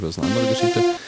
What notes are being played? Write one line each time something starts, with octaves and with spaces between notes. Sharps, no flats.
C4
F4